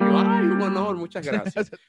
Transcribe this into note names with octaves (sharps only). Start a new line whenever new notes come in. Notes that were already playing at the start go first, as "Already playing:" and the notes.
Already playing: G3 A#3 G4